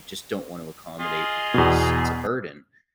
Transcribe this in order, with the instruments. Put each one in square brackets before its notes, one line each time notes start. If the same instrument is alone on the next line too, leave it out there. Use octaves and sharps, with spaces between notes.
[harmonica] F4 G#4 D#5
[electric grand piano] E2 B2